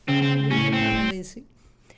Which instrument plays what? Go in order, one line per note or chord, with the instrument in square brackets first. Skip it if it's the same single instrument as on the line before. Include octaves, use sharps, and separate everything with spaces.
[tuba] C#3 [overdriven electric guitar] C4
[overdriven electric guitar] C4
[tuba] A2 [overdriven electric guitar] C#4
[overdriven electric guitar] C4